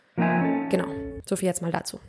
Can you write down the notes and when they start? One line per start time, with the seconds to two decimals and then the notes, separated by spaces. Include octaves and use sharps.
0.18 F3 A#3 C4 D#4 E5 G#5
0.41 C#4 A4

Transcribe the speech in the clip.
Genau. So viel jetzt mal dazu.